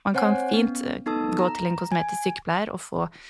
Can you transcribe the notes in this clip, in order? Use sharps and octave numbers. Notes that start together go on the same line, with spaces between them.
C4 C5 C#5 F#5 G#5
B3 C#4
B3 D#4 A4 A5 D#6 E6
A#5
G#5